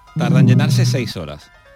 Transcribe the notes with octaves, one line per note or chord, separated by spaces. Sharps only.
D#3
F3
C#3
G3
B2